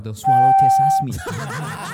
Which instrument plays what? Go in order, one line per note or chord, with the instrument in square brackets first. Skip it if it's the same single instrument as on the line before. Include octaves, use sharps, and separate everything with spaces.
[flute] G5